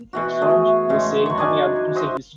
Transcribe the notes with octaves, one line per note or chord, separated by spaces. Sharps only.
B2 E3 F#4
A3 G#4
A2 C#3 G#3
F#2 C#6
D4 D#4 D#5 G#5
F#4 C5 D#5 E5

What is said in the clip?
infecções, você é encaminhado para um serviço